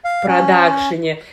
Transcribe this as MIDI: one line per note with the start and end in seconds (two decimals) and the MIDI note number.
0.04 0.26 77
0.28 0.89 61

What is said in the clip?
продакшене.